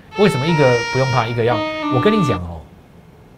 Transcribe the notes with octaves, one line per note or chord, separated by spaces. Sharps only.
A4
A#4
D#4
D4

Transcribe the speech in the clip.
为什么一个不用怕，一个要？我跟你讲哦，